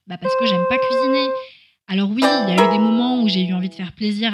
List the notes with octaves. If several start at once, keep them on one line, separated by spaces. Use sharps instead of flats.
C5
E3 C4 D5 G5
E3 G#4 A#4 E5